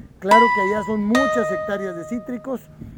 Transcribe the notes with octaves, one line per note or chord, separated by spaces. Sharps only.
B5
D#5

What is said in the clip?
Claro que allá son muchas hectáreas de cítricos,